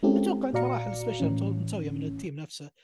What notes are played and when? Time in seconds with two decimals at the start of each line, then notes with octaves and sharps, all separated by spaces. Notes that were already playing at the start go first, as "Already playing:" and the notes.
0.03 G#3 C4 C#4 E4 G4 A4
0.53 A#2 F#4 D5 F5 A#5 C#7
1.20 A2 E3 C#4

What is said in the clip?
متوقع انت مراحل special متسويه من ال team نفسه.